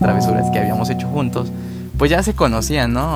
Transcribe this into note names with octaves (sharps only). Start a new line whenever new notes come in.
B2 F#3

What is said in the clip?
travesuras que habíamos hecho juntos, pues ya se conocían, ¿no?